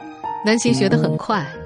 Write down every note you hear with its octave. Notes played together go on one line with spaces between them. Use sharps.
A5
C3
D#3 A#3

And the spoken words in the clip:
：“南希学得很快，